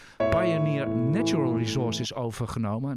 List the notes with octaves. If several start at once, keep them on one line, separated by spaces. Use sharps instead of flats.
A2 C#5 E5
E3
A2
E3
A2
E3